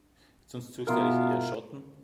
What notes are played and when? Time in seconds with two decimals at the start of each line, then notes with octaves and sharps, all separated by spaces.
0.87 B2 B3 E4 F4 A#4